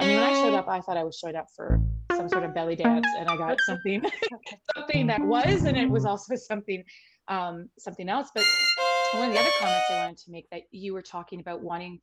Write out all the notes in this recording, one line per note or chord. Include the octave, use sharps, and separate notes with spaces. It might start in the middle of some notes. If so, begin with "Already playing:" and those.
C#4
A1
F4
F#4
A#3
G#5
D6
G6
D#3
D4
E1 A1 C3 E3
D#2 G#2 C#3 F3
C4
C3
F6 C7
C5 F5
D5 C#6
D#5 F#5